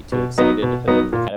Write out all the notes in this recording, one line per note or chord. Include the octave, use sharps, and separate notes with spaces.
B2
F#3 B3 D#4
B2
F#3 B3 D#4
A#2